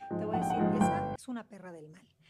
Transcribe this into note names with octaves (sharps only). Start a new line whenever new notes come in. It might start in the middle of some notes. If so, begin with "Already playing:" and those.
Already playing: G5
G#2 F3 G#3
A#1 F#5
G5
F#5
G#2 F3 G#3
G1 G5